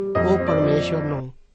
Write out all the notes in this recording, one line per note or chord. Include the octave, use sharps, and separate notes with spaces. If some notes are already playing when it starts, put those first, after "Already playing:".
Already playing: G3
F2 D#5
C4
D5
F3